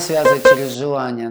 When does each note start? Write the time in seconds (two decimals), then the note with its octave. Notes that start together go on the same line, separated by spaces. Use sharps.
0.25 C5
0.45 C5